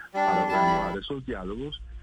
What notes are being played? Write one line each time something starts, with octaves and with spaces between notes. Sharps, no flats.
G3 D4
G3 E4 A5
B5